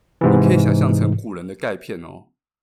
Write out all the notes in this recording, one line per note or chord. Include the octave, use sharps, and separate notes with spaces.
G#2 C3 E3